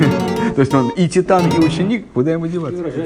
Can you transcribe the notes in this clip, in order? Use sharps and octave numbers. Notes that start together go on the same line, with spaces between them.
D2 D3 F#3 A#3 C4
C#4
F#4
G4
A#4
A#4
E2 C#3 E3 G3 A4
A#4
B4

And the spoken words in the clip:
То есть он и титан, и ученик, куда ему деваться?